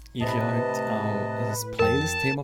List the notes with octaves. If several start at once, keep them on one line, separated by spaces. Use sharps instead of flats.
A2 C3 B4 D#5 A5
F2 A#4 G5 A5